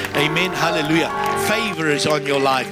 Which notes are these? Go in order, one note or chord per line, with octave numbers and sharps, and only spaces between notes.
F#3 A3 E4 F4
G#3 F5 G#5 E6
A3 C#4 C#5
F4 C#5
F5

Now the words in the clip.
Amen. Hallelujah. Favor is on your life.